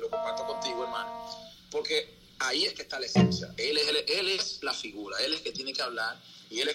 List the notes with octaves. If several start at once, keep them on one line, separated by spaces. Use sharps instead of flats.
A#3 E5
B1 F2 F4 A#5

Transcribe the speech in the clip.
lo comparto contigo, hermano, porque ahí es que está la esencia. Él es, él es la figura, él es que tiene que hablar y él es